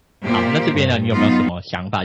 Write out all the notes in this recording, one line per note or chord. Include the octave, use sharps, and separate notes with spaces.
A#2 A#3 G4 C5
G2
F#3 B3 D#4 F4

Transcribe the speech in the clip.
好，那这边呢，你有没有什么想法？